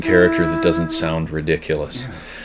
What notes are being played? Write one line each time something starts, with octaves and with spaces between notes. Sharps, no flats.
E4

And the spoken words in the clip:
character that doesn't sound ridiculous.